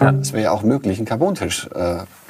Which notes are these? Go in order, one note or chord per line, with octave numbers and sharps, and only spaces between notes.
C#3 G3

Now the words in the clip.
Ja. Es wäre ja auch möglich, einen Carbontisch äh,